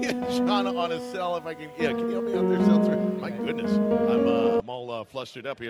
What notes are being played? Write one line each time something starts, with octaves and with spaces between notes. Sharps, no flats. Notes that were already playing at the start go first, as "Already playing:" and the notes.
Already playing: B3
B3
A#3
F#3
F#3
G#3
A#3
G#3
A#3
C#4
A#3